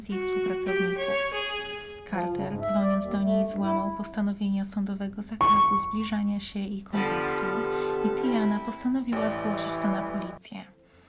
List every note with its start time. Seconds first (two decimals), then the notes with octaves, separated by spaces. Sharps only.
0.10 F#4
0.66 G4
0.98 C#5
1.33 G#4
2.10 F3
2.33 C#3
2.47 G#2
2.61 E5
2.81 D5
2.97 D#2
3.22 A3
3.45 G2
3.62 E4
5.41 C#6
6.93 D3 F3 G3 B3 A4
8.19 C4 E4
9.12 A1 E3 D5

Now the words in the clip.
z jej współpracowników. Carter, dzwoniąc do niej, złamał postanowienia sądowego zakazu zbliżania się i kontaktu i Tiana postanowiła zgłosić to na policję.